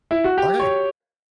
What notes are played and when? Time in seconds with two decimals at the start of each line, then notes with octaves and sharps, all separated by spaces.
0.11 E4
0.24 F#4
0.37 G4
0.59 C#5